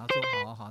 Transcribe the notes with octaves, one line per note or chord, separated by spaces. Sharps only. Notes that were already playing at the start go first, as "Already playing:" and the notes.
C5
C5
B4